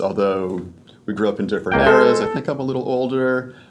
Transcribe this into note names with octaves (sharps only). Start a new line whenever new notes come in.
C#2 A#3 G5
G#3 A4 C5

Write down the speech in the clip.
Although we grew up in different eras, I think I'm a little older.